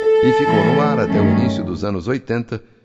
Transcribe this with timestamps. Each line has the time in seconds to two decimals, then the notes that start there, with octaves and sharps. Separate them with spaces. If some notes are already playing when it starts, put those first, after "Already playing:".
Already playing: A4
0.45 A2 E3 A3 C#4
1.07 G2 D#3 F#3 A3 C#4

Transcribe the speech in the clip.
e ficou no ar até o início dos anos 80,